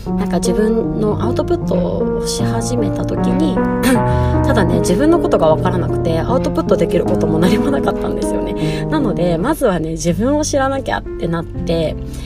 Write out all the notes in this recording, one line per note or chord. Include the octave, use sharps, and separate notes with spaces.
F#3
A#3
D#3
F4
F3
A#3
A#2
D4
F#3
B3
B2
D#4
G#3
D4
B2
F4
F3
G#3
G#2
B3
G#3
D#4
D#3
D#3